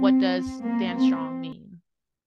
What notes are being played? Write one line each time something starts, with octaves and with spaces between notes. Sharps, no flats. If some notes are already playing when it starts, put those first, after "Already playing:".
Already playing: C4
A#3
C4